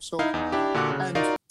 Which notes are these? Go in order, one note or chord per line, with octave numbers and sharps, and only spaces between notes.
D#4 E4 F5
E2 D#4
D4 E4 G4
A#2 D3 F#4 F#5 D6 F#6
C#3
D#4 F4 F#4 A#4 D5 F5